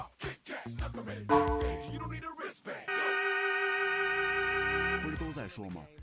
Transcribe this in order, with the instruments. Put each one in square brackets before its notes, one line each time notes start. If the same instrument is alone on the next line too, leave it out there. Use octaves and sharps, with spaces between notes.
[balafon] D4 A4 F5 A5 B5 C#6
[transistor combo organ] G4 F#5 A#5 D#6